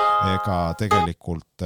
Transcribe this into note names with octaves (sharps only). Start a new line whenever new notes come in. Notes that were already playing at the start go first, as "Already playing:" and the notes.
Already playing: G#4 C5 D#5 F5
G#4 D#5